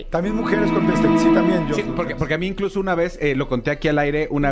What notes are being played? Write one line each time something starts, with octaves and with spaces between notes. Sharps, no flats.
E3 A3 B3 D#4 E4